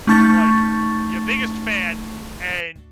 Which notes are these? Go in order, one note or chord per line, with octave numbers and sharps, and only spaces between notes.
A3 C#4 D#4 A5 C#6 A6